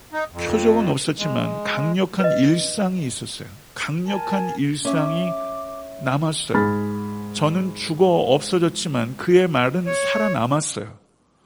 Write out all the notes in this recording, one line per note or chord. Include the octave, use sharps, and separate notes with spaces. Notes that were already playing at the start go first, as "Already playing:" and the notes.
D#4
F2
G#3
B4 D#5
A#4 G#5 A5
C#4 E5 D6
G#2 G#4 B5 F6 A6
C#5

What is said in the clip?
표적은 없었지만 강력한 일상이 있었어요. 강력한 일상이 남았어요. 저는 죽어 없어졌지만 그의 말은 살아남았어요.